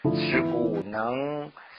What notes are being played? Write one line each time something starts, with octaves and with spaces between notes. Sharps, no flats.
D3 F3 A3 E4
E3 B3 E4
E3 B3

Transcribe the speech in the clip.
是故能